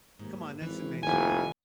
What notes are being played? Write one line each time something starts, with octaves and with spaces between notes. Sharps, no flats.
D#2 G#2
G#1 E3
F1 D#2 D#3 E4 G#5